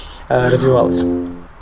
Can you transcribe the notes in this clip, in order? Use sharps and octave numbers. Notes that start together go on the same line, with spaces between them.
E2
F2